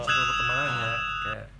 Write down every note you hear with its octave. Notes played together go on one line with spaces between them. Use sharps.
D#6 E6 F#6 G#6 E7 F7